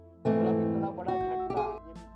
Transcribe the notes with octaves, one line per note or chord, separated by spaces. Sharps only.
G#2 E3 A3 C4
F#4
G4
G#4